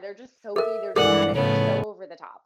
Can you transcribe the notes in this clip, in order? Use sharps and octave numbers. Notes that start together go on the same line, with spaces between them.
A4 A#4 E5
G2 E3 G#3 A4 A#4 D5 F#5
A2 C#3 F3 A3 B3 C#5